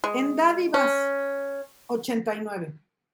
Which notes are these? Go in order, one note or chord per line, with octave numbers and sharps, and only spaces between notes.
G#3
C#4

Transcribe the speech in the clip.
En dádivas, 89,